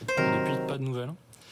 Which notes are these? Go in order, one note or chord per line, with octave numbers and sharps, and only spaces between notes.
C5
C3 D#3 F#3 A#4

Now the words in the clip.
et depuis, pas de nouvelles.